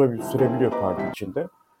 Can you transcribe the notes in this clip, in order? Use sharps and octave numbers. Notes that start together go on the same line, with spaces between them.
C2 C3 D#3 F3
A3 A#3 C4 C#4 E4 G#4
G4 B4 D#5 A#5 D6
D#1 C2 C3 G3 D#4 B6